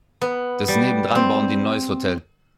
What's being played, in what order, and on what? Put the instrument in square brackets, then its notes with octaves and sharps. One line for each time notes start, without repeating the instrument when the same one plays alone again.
[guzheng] B3
G3
C4